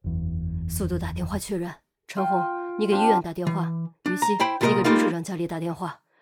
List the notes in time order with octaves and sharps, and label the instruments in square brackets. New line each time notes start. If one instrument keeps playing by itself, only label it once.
[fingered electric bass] F#1 E2
[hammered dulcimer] F4 G5
C4 D4 F4 G4
[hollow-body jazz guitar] E3
D4
A#5
E4 C5 G5 B5
C2 A#2 E4 A4 A#4 D#5
G3 G#3 A#3 D#4 F4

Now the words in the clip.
速度打电话确认，陈红，你给医院打电话；于西，你给朱市长家里打电话。